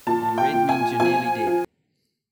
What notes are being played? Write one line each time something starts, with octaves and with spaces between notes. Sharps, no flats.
A#2 A5
G5
A#2
G#5
F3 G#5
F3